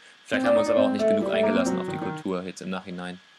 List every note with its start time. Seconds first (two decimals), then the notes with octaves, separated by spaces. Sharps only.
0.33 C4
0.43 D4
0.55 D#4
0.66 D4
0.77 C4
0.99 A3
1.21 G3
1.32 A3
1.43 A#3
1.54 C4
1.66 F#3
1.88 D#3
2.01 D#3